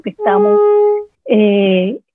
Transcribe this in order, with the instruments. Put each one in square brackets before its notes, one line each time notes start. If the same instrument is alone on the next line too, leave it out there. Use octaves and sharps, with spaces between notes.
[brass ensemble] G#4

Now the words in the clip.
que estamos, eh,